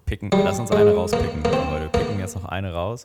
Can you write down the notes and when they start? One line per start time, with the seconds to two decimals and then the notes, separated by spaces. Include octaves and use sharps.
0.32 G3
0.72 G#3
1.13 A#3
1.45 A#3
1.53 C4
1.94 A#3